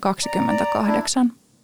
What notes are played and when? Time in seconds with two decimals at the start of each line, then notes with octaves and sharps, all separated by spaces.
0.23 D5 A#5
0.47 D5
0.87 D4 E4